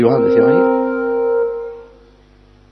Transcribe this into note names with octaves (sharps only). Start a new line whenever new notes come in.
C4 A#4